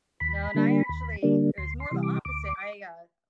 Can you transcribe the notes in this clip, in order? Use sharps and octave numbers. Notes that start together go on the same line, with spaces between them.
D#2 B5
D3 G3 A#3 D4
D#2
D3 G3 A#3 D4
D2 C6
C6
C3 E3 G3
D6
D2 D6